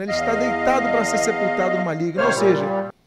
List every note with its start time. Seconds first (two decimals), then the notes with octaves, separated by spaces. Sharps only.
0.09 E2 D#5 F5
2.17 C3 D#3 A#3 C5 C#5 F6
2.35 A#2 G3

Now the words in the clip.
Ele está deitado para ser sepultado no maligno. Ou seja,